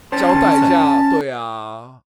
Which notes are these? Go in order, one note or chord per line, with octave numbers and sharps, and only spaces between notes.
C#4 C5 A5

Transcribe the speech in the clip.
交代一下，对啊。